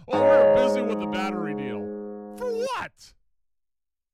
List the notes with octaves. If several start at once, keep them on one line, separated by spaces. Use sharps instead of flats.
G#2 C#5 A#5